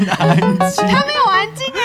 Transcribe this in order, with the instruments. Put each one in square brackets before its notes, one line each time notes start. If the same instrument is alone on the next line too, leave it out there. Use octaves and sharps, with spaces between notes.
[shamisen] G#4 [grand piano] C#5
[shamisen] A4 [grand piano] B4
[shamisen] F#4 [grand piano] C#5
[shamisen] G#4 [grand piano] D#5
[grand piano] C#5
B4
A4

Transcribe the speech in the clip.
安静。他没有安静啊。